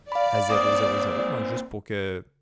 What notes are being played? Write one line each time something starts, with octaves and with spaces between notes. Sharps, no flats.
D5 F5 B5
A#3 C4 D6 D#6